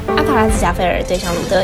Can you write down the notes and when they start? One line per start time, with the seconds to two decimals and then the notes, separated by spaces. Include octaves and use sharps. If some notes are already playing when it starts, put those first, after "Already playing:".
0.08 A3 G4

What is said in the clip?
阿卡拉斯加菲尔对上鲁德。